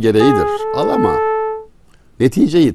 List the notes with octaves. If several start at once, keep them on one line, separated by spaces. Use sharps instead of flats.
G#4
A4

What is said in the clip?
gereğidir. Al ama neticeyi